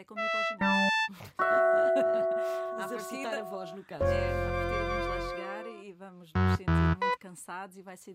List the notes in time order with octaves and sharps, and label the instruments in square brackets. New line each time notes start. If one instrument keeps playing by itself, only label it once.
[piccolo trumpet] E5
[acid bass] G3 [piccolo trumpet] A5
[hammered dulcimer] F#4 E5
[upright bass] F1 F2 [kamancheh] F4 D6 [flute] C5 [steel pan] C#5
[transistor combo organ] F#2
E2
B4